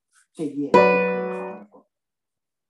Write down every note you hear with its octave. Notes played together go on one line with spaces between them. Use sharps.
F#3 B4 D5